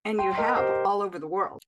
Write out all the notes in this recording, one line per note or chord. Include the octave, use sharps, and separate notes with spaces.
G5 C6
A#4 D#5
G4 C5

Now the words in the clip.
And you have all over the world.